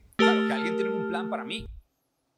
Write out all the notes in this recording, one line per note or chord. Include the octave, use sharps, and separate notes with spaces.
A3 G4 A#4 A5 F6